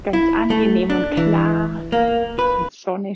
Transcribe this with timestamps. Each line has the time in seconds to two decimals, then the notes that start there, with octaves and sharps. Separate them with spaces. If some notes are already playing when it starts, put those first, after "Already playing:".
0.13 E4
0.50 A3
0.90 D4
1.17 E3
1.92 A#3
2.39 B4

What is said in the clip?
ganz angenehm und klar. Die Sonne